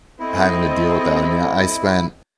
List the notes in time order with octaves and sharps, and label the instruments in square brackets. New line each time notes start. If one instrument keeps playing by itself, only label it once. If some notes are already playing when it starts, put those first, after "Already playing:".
[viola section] C4 A4 D#5 [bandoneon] E4